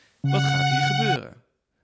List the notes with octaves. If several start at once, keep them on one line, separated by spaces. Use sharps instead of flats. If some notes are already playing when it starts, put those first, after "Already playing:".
C#3 F#5